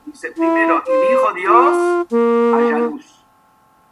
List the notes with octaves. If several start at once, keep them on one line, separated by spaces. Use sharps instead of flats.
E4
C5
F4
A#3